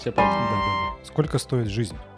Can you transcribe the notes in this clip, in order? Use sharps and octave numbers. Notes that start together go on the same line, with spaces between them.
G3 G#5 A#5 C6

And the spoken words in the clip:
Все поймут. Да, да, да. Сколько стоит жизнь